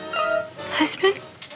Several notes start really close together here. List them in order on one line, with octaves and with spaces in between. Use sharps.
F6 E5 D#5